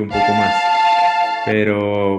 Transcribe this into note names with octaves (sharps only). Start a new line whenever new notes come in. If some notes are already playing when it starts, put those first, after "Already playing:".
F5 A5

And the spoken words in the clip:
un poco más. Pero